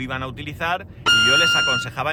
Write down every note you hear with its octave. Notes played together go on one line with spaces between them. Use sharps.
F6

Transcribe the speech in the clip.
iban a utilizar y yo les aconsejaba